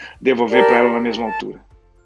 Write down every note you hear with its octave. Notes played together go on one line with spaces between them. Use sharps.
G4 A#4 D5 A5
A5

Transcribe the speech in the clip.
devolver para ela na mesma altura.